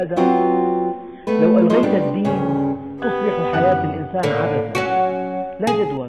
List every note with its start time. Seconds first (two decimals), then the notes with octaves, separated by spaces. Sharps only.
0.16 F#3 B3 C4 F4 F#4
1.27 A3 B3 B4
1.70 F3 F#3 G#3 D#4 C5
1.83 G3 B3 D4
2.25 D2 G2 C#3 C#4
3.02 B3 G4 F#5 F#6 G#6
3.53 F#2 D3 E3 F#5 F#6
4.23 A2 D3 A#3
4.75 F#3 C#4 F#4
5.67 G#4